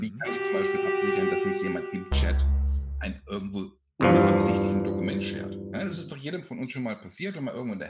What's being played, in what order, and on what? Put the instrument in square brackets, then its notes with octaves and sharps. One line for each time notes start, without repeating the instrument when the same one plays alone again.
[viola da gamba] F#4 G4
[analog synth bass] C#2
[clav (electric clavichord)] E2 G2 F3